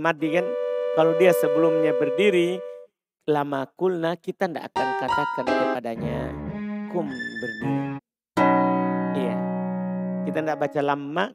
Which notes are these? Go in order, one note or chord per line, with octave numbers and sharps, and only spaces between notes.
B4 D5
G4 A#5
A#5 B5 F6
C4 D#4 E4 G4 G#4
D2
G#3
A6
C#3
B2 F#3 C#4 D#4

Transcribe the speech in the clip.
mati kan, kalau dia sebelumnya berdiri, lama kulna kita tidak akan katakan kepadanya kum berdiri. Iya. Kita tidak baca lama